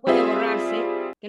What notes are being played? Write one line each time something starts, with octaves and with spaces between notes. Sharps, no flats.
G3 C4 F4 G#4 E5